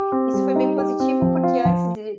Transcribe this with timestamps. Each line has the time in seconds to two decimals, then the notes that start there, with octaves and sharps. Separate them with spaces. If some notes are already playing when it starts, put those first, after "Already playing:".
Already playing: G4
0.12 C4
0.34 G3
0.56 D#4
0.78 G4
1.00 C4
1.22 F3
1.43 F4
1.65 F3